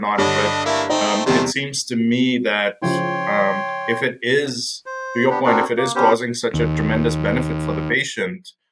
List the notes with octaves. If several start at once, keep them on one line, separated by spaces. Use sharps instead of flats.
G2 D3 D4 C#5 D#5
A3 A#3 E4
A3 C4 D#4
E2 C3 D#3 G3 A3 C5
C#3 F3 E4 C#5 G5 C6
C5
B3 D4 G4
C4 D4 F#4 A#4
A#3
B3 C#4 G4 C5
D#2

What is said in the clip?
not, but um, it seems to me that um, if it is, to your point, if it is causing such a tremendous benefit for the patient,